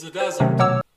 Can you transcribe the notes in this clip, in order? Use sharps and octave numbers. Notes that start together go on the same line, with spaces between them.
C5
C3 D#3 F#3 A3 C#4
B2 F#3 C#5 F#5 D6 E6